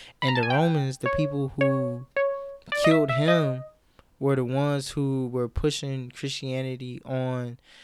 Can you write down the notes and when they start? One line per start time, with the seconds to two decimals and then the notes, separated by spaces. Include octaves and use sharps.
0.22 B5
0.28 A#5
0.35 A5
0.43 G#5
0.50 G5
1.06 C#5
1.61 C#5
2.17 C#5
2.72 D5
2.84 D#5
2.91 E5
3.09 E5
3.28 D#5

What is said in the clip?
and the Romans, the people who killed him, were the ones who were pushing Christianity on